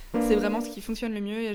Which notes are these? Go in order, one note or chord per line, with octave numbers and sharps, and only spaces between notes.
A#3 D4 B4